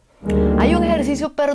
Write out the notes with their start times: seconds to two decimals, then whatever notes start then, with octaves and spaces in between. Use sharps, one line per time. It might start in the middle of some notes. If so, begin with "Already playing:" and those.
0.25 D2 D#3 G3 G#3 A#3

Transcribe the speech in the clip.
Hay un ejercicio